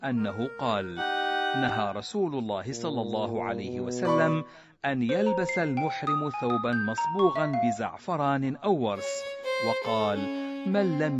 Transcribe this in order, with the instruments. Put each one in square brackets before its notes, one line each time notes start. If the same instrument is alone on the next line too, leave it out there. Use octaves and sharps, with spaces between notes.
[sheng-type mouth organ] A#4
[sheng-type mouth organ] D#4 G4 [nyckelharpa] F#5
[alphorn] A#2
B2
[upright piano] D5 B5 C#6
[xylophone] C5
A#5
C7
G5
D#6
G#5
D#6
G6
A#5
C#6
E5
F5
[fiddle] C#5
C5
A4
C#4
C4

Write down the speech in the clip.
أنه قال نهى رسول الله صلى الله عليه وسلم أن يلبس المحرم ثوبا مصبوغا بزعفران أو ورس وقال من لم